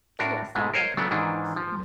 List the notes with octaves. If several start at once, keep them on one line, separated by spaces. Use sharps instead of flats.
A2 D4 F#4 A#4
G#2 B2 G#3 A3
A#4 C5 C#5 D#5 F5
C#3 F#3 A3 B3 D4
G#2 D#3 E3 D4
F3